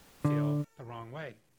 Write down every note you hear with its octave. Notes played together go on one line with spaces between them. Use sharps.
D3